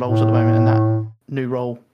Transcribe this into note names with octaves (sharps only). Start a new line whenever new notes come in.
A2